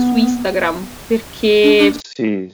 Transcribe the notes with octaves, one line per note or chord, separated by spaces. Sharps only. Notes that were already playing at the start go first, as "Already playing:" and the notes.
Already playing: B3
D4
D4